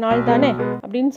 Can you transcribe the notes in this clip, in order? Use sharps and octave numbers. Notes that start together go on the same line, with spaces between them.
B1
B2 G#3 B3
B1
B2 G#3 B3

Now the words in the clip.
நாள் தானே? அப்படின்னு